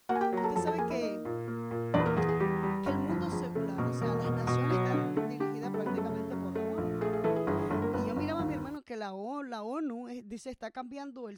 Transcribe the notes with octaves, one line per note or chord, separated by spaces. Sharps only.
A#3 F#4 F#5
G#5
G4 G5
F#3 A#5
A4 A5
F2 A4 A5
A4 A5
A#3 G#4 G#5
E4 E5
A#3 D#4 D#5
A#2
A#3
A#2
E2 D4 D5
B4
A#3 A#4
E2 G#4
G#4
G3 G4
G3
G1
F2
F2 G#4
C#3 A3 A4
B2 A#3 A#4
E1 A#3 A#4
B2
B2
F#3
D3
D3 A3 A4
D3 G4
G3
A3 A4
F#2 B3 B4
A3 A4
C#3
F#2
A3
A#1
A3 G#4
G#4
E3 A3 A4
G#4
G1 G#4
G#4
G1 A3 A4
A#3 A#4
G1 B3 B4
G1
D#2